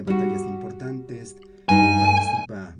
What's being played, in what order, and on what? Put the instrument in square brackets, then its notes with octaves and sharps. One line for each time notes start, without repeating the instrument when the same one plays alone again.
[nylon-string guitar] G3 F#4
[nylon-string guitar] G2 D#4 [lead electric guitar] G#5
[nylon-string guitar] A3